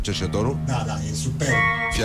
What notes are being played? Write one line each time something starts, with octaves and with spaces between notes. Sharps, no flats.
D#2
A#3 C#6 A#6 B6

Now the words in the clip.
cerșetorul? Da, da, e superb. Fii